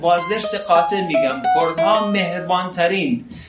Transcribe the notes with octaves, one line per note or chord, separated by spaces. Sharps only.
C6
D#5
G#5
E5
F5
F#5
C6
E4
D#5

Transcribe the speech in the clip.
بازدرس قاطع میگم. کردها مهربانترین